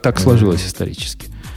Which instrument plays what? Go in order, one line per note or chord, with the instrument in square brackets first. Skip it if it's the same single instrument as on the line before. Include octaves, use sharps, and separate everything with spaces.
[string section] F#2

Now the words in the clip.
так сложилось исторически.